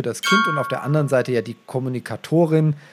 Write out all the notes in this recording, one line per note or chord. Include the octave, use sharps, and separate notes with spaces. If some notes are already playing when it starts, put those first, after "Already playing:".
C#6 F6 G6 C#7 G7